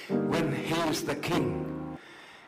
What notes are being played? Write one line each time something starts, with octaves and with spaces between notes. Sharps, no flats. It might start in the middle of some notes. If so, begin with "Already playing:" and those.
G2 D3 G3 A#3 D#4
D#2 D#3 F#3 C4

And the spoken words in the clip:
when he is the king,